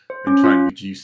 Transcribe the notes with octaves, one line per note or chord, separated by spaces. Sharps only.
C5
C#4
F4